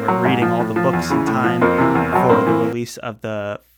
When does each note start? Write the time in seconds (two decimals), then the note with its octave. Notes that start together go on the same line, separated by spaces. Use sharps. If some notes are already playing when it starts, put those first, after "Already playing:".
Already playing: A#3 C4
0.08 F#3
0.25 G#2
0.42 F3
0.59 A2
0.76 F3
0.93 E2
1.10 C#3 E3
1.27 A2
1.44 F3
1.61 F2 A#3 C4
1.78 C3 E3
1.95 E2
2.12 B2 F#3
2.29 G2 A#3 C4
2.46 E3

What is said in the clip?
we're reading all the books in time for the release of the